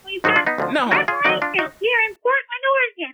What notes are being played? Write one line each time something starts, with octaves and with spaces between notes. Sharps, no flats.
G#2 D#3 F#3 D#4 F#4
D4 F4
B3 D#4
D2 D3 F3
D#2 D3 F#3 F#4 A#4
F4 G#4
F2 D#3 F#3 D#4 F#4
D4 F4
D#4 F#4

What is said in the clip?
We've got No. reparations here in Portland, Oregon.